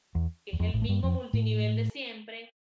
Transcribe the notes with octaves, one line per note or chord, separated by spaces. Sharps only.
E2
E2
F2
A1 A2
A3
G2 G3
F2 F3
A2 A3